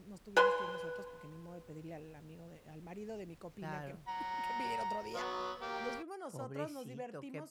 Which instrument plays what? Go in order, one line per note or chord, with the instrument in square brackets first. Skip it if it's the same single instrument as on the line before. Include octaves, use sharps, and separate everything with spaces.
[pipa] B4 G#5 C6
[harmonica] F#5 A#5
F#3 B3
A#3 G4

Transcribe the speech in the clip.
Nos tuvimos que ir nosotros porque ni modo de pedirle al amigo, de- al marido de mi copina Claro. que, que pidiera otro día. Nos fuimos nosotros, nos Pobrecito, qué divertimos.